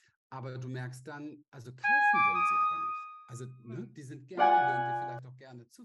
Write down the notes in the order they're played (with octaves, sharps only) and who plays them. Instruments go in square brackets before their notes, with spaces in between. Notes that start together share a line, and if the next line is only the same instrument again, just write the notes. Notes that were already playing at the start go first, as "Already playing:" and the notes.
[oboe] G#5
D6
D#6
[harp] F4 D5 F#5 G#5